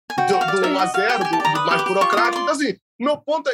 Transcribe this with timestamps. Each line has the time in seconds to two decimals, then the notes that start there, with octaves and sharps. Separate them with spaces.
0.10 G#5
0.18 F#4 G5
0.33 F#4
0.41 F5
0.48 D5
0.63 A#4 E5
0.79 F#4 D#5
0.94 F#4 F5
1.09 G4 G5
1.21 G4 G#5
1.33 A5
1.40 D5 A#5
1.55 B4 D#6
1.71 G4
1.79 D6
1.86 G4
2.01 F4 C#6
2.13 F4 D#6
2.25 D6
2.33 D5 C6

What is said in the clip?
do, do 1 a 0 do, do, mais burocrático. Então, assim, meu ponto é.